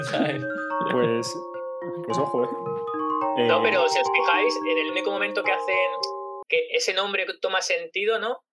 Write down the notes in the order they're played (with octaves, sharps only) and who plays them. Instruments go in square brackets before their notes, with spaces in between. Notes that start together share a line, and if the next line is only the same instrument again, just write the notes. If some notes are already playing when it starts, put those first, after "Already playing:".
Already playing: [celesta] C#5 D#6 G6
D#4
C#5 G6
F6
D#6 G6
C#5 A#5 C#6
C5
F4
C5
F4
C#5 G#5 C6
A#4
A#4
D#6
D#4
C#6
C6
C#5 G5 A#5
A#4 G#5 C6
G4 G5 A#5
G5 A#5
G4 G#5 C6
A#5 C#6
D#4
D#4
C5
C5
A#4 G#5 C6
C#5 G#5 C6
G4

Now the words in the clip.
¿Sabes? Pues, pues ojo, ¿eh? no, Eh, pero si os fijáis, en el único momento que hacen que ese nombre toma sentido, ¿no?